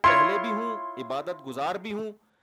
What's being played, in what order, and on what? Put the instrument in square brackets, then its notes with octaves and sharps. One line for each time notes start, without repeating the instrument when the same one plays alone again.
[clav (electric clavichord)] E4 F4 C#5 [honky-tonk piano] C6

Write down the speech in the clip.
پہلے بھی ہوں عبادت گزار بھی ہوں